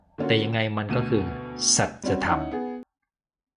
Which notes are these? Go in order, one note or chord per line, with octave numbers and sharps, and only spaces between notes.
D3 A#3 C#4 F4 F#4
E7
D2 B2 D#7 E7
G3 C4 C#4 F#4
C#4 D#4 E4 F#5
B3 G#4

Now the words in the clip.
แต่ยังไงมันก็คือสัจธรรม